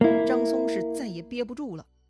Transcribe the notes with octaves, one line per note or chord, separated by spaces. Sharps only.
A#3 E4